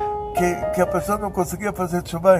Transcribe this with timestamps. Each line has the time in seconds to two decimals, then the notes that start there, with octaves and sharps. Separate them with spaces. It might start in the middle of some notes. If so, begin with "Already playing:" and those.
Already playing: G#4
0.37 F5
0.62 D#5
0.87 D5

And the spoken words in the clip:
que, que a pessoa não conseguia fazer Tshuva.